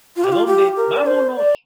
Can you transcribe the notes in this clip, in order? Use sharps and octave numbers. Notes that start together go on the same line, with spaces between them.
F4
G4
F4
G4
A#4
D5
C5
D5